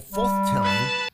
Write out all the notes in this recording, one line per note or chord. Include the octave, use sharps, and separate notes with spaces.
G3
B4 A5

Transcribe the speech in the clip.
forthtelling